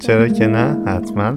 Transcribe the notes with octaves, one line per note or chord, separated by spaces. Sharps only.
A3
A#3
G#3
E4